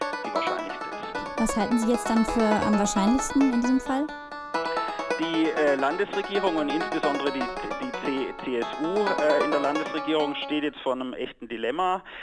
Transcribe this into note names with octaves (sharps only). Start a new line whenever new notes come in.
D4 C#5
B4
D4 G#4
E4
E3 F#4
E4
D4 F#4
A4
G#3 G#4
A4
D4 B4
C#5
B3 D5
C#5
G#3 B4
A4
E3
G#4
A3 F#4
A4
E3 G#4
A4
E3 B4
C#5
G#3 A4
G#4
D4 E4
G#4
D4 A4
B4
G#3 A4
B4
B3 B4
D4
D4
D4
E3 B4
B4
E3 A4
G#4
E3 C#5
B4
E3 B4
A4
C#4 G#4
F#4
F#3 F#4
G#4
C#4 A4
C#4 G#4
F#4
G#3 F#4
G#4
G#3
G#4
G#3 F#4
F#4
G#3 F#4
C#5
F#3 C#5
F#4
F#3
G#4
C#4 D5
C#5
F#3 B4
A4
C#4
F#3
A3 G#4
G#4
A3
G#4
C#4 B4
G#4
C#4 B4
D5
E3 C#5
A4
C#4 C#5
D5
C#4
C#4
C#4